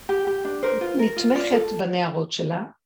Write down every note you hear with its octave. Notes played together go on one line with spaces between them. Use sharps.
G4
G4
D4
A#4 C5
F4
A#4
F4
F4 D5
A4